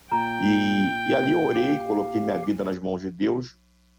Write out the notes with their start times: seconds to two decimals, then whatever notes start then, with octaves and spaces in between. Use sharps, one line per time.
0.12 A#2 G5 A#5
1.55 G4 F5